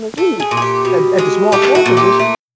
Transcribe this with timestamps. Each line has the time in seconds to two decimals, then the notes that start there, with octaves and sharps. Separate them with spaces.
0.17 A3 A4
0.40 G#4
0.51 A#2
0.57 G#4
0.62 G4
0.85 B2
1.18 G#3
1.52 A3 G4
1.75 F#4
1.86 A#2
1.97 G4
2.20 A3